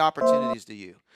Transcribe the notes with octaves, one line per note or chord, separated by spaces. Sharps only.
A#3 C5 E5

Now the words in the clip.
opportunities to you.